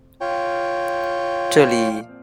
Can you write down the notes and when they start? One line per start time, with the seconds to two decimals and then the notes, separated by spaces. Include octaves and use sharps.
0.21 F4 C#5 G5